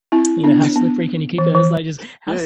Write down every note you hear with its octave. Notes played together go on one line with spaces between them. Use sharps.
C4 E4
B3 D4
B3
E3
E3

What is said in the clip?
You know, how slippery can you keep it? And it's like, just how Yeah, yeah.